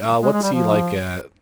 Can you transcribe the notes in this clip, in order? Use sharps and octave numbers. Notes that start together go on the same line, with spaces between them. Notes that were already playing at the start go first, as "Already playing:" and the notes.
G#3
G#3
G3
F3